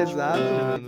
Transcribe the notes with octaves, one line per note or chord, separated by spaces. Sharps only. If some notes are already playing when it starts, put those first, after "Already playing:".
Already playing: F3 D4
C3 G3 C4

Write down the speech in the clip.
Exato, tipo, ela já mano.